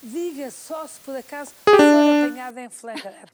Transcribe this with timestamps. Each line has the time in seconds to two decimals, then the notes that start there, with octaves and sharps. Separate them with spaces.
1.67 G#4
1.73 G4
1.79 D4